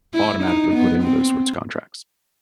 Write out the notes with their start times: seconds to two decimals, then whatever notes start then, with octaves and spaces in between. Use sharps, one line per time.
0.13 E4
0.43 D#4
0.73 B3
1.03 C4